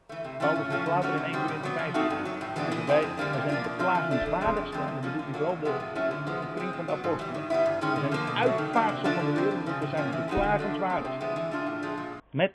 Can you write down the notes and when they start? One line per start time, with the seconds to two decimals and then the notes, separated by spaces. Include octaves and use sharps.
0.09 E3 A3
0.24 C3
0.40 E3 A3 C#4 F4
0.56 A2
0.70 F3 A3 C#4 F4
0.86 D3
1.02 F#3 A3 C#4 F#4
1.18 C3
1.33 D#3 G3 C4
1.48 A#2
1.63 F#3 B3
1.79 F3
1.94 A3 C4 D#4 F#4
2.10 G2
2.25 D#3 F#3
2.41 A2
2.56 E3 G#3 B3 D4
2.72 E3
2.87 G#3 C4 E4 G#4
3.02 F2
3.17 D3 G3 A#3 D4
3.33 C3
3.49 F3 A#3 D4 F4
3.64 B2
3.79 F#3 A3 C4 F4
3.95 E3
4.11 A3 D4
4.26 E2
4.41 C3 F3 G#3 C4
4.57 F#2
4.72 D3 F3 G#3 C4
4.88 C3
5.03 F3 A#3 C#4 F4
5.19 D3
5.34 F#3 A#3 D#4
5.49 E2
5.65 C3 F3 G#3 B3
5.80 A2
5.95 F#3 A3 C#4 E4
6.11 D3
6.27 F3 G#3 B3
6.42 E3
6.57 G#3 C4
6.73 A#2
6.88 F#3 B3
7.04 G#2
7.19 E3 G3
7.34 D#3
7.50 G3 B3 E4
7.66 G2
7.81 D#3 G#3 C#4
7.96 D3
8.12 F3 A#3
8.27 B2
8.43 F#3 A3
8.58 D#3
8.73 F#3 A#3 D4
8.89 C3
9.04 F3 A3 D4 F4
9.19 D3
9.36 G3 C4
9.51 F2
9.66 C#3 F3
9.82 A2
9.97 F3 A#3 C#4
10.12 E3
10.28 G#3 B3 D#4 F#4
10.43 D3
10.59 F3 A3 D4
10.74 F3
10.90 G#3 C4
11.05 C3
11.21 F3 G#3 B3 E4
11.36 E3
11.51 A3 D4 F4 G#4
11.67 A2
11.83 F3 G#3
11.98 A#2